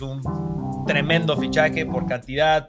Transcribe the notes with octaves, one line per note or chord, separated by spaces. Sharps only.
E2 D3 E3 G3
C#2 G2 C3
D#3 F3 G#3
A#1 D#3 E3 A3
F1 C2 G3 C4
D1 C2 F#2 E3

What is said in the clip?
un tremendo fichaje por cantidad,